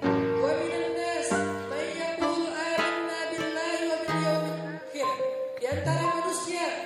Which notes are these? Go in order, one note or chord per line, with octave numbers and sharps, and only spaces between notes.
A1 F#2 C#4 A#4
G2 F5 F#6
D4 E4 D5
F4 A4 B4 D#5 F5 G#5
A4 D5
E3 D#4 G#4
C6
C5
F#2
C#3
C6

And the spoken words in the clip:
wa minan nas may yaqulu amanna billahi wa bil akhir. Di antara manusia